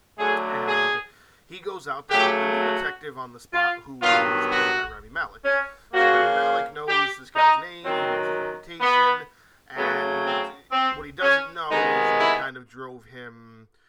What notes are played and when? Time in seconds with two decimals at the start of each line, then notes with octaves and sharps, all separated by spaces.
0.17 D3 F#3 A3 G#4
0.65 G#4
2.09 C#3 F#3 A3 G4
2.58 F#4
3.53 F4
4.00 G2 D#3 F#3 B3 F4
4.50 F#4
5.45 C#4
5.93 C#3 F3 A#3 F#4
6.88 G4
7.36 D#4
7.84 F#2 D#3 F#3 C4
8.80 B3
9.76 C#3 F#3 A3 B3
10.24 C4
10.72 C4
11.20 C#4
11.68 C3 D#3 G#3 B3 D#4
12.16 E4